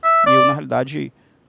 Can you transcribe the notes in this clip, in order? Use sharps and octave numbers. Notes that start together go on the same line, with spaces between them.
E5
D5